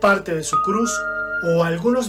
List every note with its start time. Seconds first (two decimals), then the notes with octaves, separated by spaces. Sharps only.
0.53 D#6
0.85 D#5 F6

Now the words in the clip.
parte de su cruz, o algunos